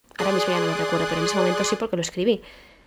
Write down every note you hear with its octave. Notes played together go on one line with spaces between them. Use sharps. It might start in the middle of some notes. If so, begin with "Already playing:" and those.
G#4 D5 C6 D#6 F#6